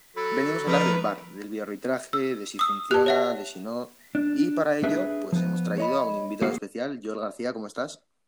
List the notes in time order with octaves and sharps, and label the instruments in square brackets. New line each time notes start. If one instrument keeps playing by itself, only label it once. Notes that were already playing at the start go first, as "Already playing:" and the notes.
[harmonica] F#3 [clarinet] A4 [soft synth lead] B5
[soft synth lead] F3 [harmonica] A3 D#4 A#4 [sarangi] B4
[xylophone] E6
D#6 E6
[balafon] G4 A5 [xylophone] F#6
[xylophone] C#5 E5 F#5
[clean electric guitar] D4
D4 G#4 B4 E5
F3 B3
C#5 D#5 B5
A#3 F#4 G#4 F5 F#5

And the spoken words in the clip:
venimos a hablar del bar, del bioarbitraje, de si funciona, de si no. Y para ello, pues hemos traído a un invitado especial, Joel García, ¿cómo estás?